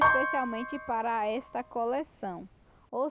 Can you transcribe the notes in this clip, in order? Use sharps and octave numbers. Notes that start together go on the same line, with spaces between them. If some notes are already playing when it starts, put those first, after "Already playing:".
D#5 C6 C#6 G6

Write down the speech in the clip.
especialmente para esta coleção. Ou